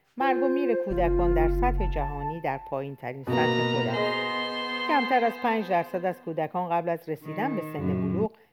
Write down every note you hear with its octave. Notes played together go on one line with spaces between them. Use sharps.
F4 C5
F#1 F4
A5
B2 A#3 B4 A#5
B3 G#4 C5 D#5 C6
D#3
F#2 A#2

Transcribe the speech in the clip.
مرگ و میر کودکان در سطح جهانی در پایین ترین سطح خود است. کمتر از 5 درصد از کودکان قبل از رسیدن به سن بلوغ